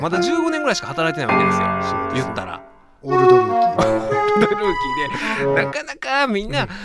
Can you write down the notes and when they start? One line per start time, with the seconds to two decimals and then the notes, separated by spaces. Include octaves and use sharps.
0.13 F4
1.29 F#1 G4 D6 C7 D#7
3.10 F#4
3.48 A#3
3.73 A2
4.10 G#4
4.64 B5
5.22 A3
5.36 C#3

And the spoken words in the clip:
まだ15年ぐらいしか働いてないわけですよ。そうですね。言ったらオールドルーキー。でルーキーで、なかなかみんな、